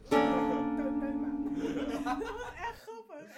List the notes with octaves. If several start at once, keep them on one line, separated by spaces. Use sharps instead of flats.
A#3 C#4 D4 A4